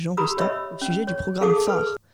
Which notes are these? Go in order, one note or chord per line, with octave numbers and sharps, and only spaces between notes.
G4 A#5 B5 D#6 E6
G4 C#5 D#5 E5 B5 E6
C#4
C#5
G#4 A4 F5 A5 D6 D#6
A4 B4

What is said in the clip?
Jean Rostand, au sujet du programme phare.